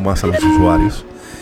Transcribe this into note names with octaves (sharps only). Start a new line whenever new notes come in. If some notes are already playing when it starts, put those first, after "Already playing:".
G#4
D#5
D#4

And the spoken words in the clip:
más a los usuarios